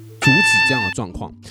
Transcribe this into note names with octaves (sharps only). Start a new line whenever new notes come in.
A5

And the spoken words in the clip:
阻止这样的状况，